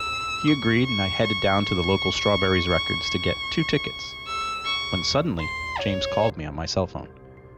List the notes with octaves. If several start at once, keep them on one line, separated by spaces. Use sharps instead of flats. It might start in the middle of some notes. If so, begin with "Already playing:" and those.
Already playing: E6
C#6
C#6
C#6
E6
C#6
C6
C#5